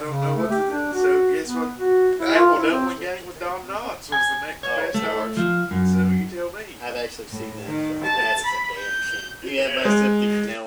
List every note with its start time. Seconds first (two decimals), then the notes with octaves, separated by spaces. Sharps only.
0.04 C#3
0.36 A3
0.51 G4
0.71 D4
0.93 F#4
1.45 B3
1.78 F#4
2.19 E4
2.35 F4
2.57 E4
2.72 C4
4.12 G#5
4.63 C#5
4.94 A3
5.37 F3
5.71 F#2
7.33 A2
7.66 D#3
8.02 A5
8.45 B5
8.78 G6
9.85 G#3